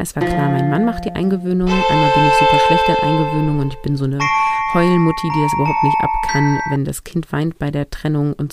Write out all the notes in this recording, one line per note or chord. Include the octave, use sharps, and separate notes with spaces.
F3
A4 C5
A5 C#6 A#6 C7 D7
A#5 D7
A5 C#7
G6 B6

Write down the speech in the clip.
Es war klar, mein Mann macht die Eingewöhnung. Einmal bin ich super schlecht in Eingewöhnung und ich bin so eine Heulmutti, die das überhaupt nicht ab kann, wenn das Kind weint bei der Trennung und